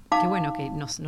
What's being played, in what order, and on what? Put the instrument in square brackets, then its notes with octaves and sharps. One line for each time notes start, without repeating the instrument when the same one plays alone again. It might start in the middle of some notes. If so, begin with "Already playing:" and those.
[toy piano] D#4 F5 A5 D6